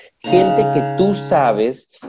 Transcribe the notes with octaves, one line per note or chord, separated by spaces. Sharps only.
C#3 D#4 F#5 A#5